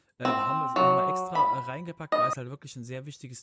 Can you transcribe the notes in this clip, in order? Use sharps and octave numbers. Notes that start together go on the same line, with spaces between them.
C4
F#3
B5
D#5